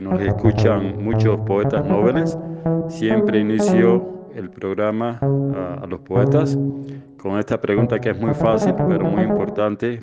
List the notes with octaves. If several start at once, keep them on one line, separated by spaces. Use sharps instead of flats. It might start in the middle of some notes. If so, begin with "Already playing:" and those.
F#3
G#2
G#2
A2
G#2
A2
C#3
D3
F#3
F#3
E3
E3
A3
G#3
G#3
F#3
C#3
B2
C#3
B2
D3
E3
A3
G#3
F#3
D3
F#3
E3
E3
F#3
G#3